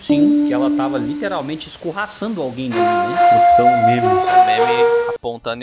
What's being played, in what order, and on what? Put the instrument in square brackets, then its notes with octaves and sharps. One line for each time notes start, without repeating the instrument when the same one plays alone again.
[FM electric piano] D4
[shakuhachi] F4
F5
F#4
F#5
A#4